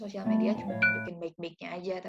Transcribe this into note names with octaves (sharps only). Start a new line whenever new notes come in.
G3 A3 B3
F2 F3 A5
A2 C#5 F5
F#6 D7